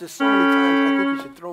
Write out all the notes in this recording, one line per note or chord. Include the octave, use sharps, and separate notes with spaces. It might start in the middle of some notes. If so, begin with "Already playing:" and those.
C#4 A4 G5 B5